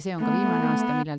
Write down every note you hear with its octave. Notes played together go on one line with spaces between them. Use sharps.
A3 B3
A3
A#3
A3